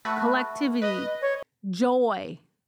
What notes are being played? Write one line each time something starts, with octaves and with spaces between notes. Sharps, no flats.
A3 F#4 B4
B4 D#5
C#5